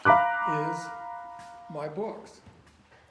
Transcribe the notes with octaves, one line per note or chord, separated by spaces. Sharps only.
F5 A#5 B5 D6 F#6